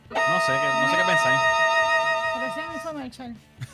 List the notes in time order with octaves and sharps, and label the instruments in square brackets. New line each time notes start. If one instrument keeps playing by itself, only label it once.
[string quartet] E5 A#5 D#6